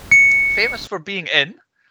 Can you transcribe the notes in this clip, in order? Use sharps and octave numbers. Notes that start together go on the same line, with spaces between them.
C#7